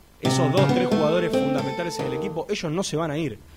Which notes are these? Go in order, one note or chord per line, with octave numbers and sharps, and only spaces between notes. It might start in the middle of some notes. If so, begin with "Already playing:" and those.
C3
C#3
B3
A3
C4
A4
D#2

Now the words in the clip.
esos dos, tres jugadores fundamentales en el equipo, ellos no se van a ir.